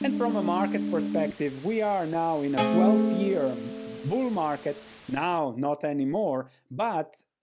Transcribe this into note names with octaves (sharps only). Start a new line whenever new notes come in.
G#3 D4
A3 C4 G#4